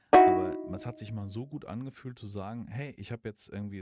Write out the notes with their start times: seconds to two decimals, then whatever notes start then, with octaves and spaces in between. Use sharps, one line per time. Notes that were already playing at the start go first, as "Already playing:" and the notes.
0.13 D#4 E4 F#4